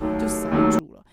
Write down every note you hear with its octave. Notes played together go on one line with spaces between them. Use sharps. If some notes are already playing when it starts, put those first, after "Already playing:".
Already playing: D#2 D#3 F#3 A3 D#4
D#2 D#3 F#3 A3 D#4